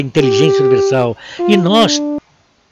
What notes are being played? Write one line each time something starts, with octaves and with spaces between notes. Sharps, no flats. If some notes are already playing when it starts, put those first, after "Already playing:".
G4
F4
D4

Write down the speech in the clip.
inteligência universal. E nós